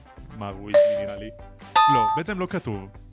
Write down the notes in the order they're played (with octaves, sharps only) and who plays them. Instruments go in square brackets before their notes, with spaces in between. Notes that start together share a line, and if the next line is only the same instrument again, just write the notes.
[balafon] D5
[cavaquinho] A5 D#6